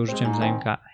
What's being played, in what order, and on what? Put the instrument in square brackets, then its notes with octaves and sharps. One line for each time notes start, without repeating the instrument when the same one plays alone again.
[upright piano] G#3 C4
[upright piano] G#2 [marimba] G#5
[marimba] A#5
[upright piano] D#3 C4 [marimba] G#5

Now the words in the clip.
użyciem zaimka